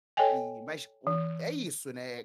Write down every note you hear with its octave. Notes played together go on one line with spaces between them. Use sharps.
A4 C#5 D#5 G5 G#5
E3